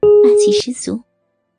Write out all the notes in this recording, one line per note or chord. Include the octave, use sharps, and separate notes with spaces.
G#4